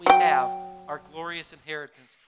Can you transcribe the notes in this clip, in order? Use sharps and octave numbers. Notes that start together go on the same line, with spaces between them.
F#3 G5